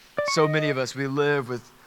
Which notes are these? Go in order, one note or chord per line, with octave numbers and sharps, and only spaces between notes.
D5
C#6
D#5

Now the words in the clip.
so many of us, we live with